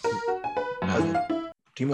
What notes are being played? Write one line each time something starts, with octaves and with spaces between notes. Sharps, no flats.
A#4
F#4
G#5
B4
F#2
E3
F5
E4